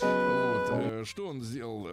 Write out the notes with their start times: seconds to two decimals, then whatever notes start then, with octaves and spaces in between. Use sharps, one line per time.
0.01 C#3 F#3 B3 G#4 B4 D#5
0.70 B2 G#3 C#4